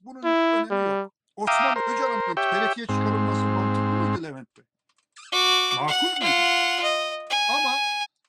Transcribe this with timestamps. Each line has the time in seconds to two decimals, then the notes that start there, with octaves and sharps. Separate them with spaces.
0.24 E4
0.70 G3
1.47 E5 F5 G5 A#5 D6 D#6
1.76 A#4 C5
2.37 G4 C#5 E5 G5
2.89 G#2 C4
5.32 F#4 D6
5.88 F#5
6.20 F4 F#5
6.84 D#5
7.30 G#5